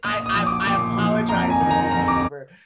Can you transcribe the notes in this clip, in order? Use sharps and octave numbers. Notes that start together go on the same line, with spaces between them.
A#2 D#6
D#6
F3
D6
A#2
F3
F2 A#5
G#5
D#3
A#5
F2 A#5
D6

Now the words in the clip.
I, I, I apologize to Beekeeper.